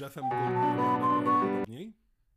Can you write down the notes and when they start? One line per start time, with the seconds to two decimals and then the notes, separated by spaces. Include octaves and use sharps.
0.22 G5
0.31 B2 G#5
0.47 F#3
0.55 A5
0.63 D4
0.78 B3 B5
0.94 D4
1.02 C6
1.10 D4
1.26 B3 C#6
1.42 G3